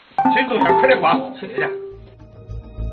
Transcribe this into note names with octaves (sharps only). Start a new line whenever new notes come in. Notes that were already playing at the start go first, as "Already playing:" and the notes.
G5
C4 A5
A#5
G4 A5
C4
G4